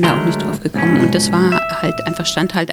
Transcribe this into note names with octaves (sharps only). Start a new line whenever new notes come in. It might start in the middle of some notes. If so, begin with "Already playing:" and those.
D2 F#3 G#3 A3 A#4 C6
C#2 G#2 B2 C#4
E5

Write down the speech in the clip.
da auch nicht drauf gekommen. Und das war halt einfach, stand halt